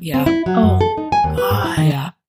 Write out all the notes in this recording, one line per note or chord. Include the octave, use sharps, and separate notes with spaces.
C4
E4
F#3
F#2
A4
D#4
G#5
D#2
B4
G#2
E4
D#3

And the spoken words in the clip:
Yeah. Oh, God. Yeah.